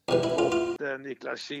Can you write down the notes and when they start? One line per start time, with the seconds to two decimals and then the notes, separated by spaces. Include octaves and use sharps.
0.09 F2 C3 E3
0.23 E4
0.38 F4
0.52 F4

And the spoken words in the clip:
Totte, Niklas.